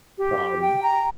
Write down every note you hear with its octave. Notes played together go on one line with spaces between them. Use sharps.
G4
G5
A#5